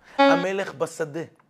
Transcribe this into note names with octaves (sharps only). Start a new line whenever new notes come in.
C#4